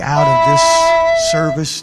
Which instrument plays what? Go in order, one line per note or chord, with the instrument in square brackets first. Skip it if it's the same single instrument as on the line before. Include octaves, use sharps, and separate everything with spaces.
[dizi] E5 [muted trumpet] B5